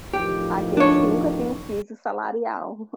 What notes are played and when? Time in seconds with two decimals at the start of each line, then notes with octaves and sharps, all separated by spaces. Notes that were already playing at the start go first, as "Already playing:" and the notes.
0.14 A1 D#3 F3 G4
0.77 D4 C#5